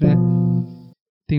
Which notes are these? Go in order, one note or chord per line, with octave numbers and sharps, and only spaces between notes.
B2 F3